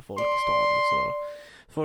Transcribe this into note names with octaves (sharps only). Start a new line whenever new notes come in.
D5 C6